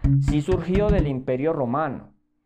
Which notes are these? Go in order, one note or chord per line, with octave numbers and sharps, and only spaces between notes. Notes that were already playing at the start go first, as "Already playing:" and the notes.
C#3
D3
E3
E3
E3
D3